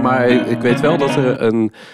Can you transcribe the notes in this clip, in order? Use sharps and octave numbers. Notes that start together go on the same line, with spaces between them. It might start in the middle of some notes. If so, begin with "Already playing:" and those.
Already playing: A#2
A#2 B3 D#4
E2 C#3 C#4
A#3
G#3 B3
C#4
C#3 B3 D#4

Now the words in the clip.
Maar ik, ik weet wel dat er een,